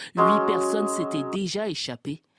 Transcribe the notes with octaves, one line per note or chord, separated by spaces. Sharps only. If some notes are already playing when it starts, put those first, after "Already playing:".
F#3 G#3 C#4